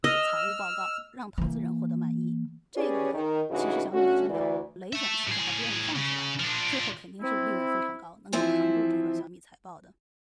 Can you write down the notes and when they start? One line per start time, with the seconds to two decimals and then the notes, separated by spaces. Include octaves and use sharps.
0.04 D#5 E6 F6
1.38 E3 A#3
2.76 C#4 G4 G#4 B4 C#5 D5
3.14 D#3
3.50 G2 C#3 E3 D#4 F#4 G#4
3.93 D3 A3 C#4 F#4
4.29 D2 E3 D5
4.93 A4 E5
5.27 A2 G#4
5.96 C#3
6.40 F3 D4
7.22 C4 E4
8.33 E3 F3 C4 E4